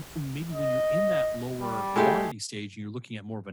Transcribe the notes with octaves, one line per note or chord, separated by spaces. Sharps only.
D#5
G3
G#3 A3 G4